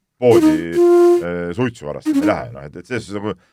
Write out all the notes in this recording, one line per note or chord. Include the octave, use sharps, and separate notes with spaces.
F4
D#4
F4
D#4
C#4
D#4